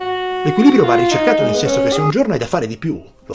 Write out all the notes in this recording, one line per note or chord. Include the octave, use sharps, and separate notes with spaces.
F#4
F4
D#4
G#3
B3
C#4
G#4